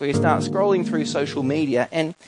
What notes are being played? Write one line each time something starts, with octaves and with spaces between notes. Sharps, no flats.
G#2 D3 D#3 F#3 G#3 A#3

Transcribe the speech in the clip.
or you start scrolling through social media, and